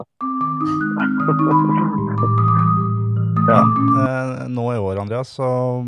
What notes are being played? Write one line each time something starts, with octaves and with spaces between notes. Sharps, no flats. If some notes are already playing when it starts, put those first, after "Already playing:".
C4 D6
D#3 D6
D#4 D#6
G#3 F#6
C4 F6
D#3 D#6
D#4 C#6
B5
G#3 C6
G3
A2
A2 D6
E3 D#6
D6
G3 D#6
A2
A2
E3
A3 D#6
D#6
A#2 D6
C#4 D6
D6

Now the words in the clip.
da. ja. Men eh, nå i år, Andreas, så